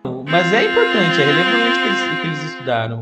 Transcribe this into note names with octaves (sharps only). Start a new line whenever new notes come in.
C4 F4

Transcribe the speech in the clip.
Mas é importante, é relevante que eles- o que eles estudaram.